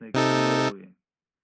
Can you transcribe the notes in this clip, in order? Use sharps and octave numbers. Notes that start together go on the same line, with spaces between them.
C3 D#4 A4